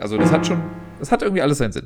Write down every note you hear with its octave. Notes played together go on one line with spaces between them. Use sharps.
G#2 E3 F3